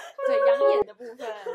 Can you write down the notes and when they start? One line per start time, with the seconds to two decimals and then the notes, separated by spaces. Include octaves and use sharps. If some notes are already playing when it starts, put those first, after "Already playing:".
0.18 C#5
0.33 C#5
0.47 C#5
0.61 G#4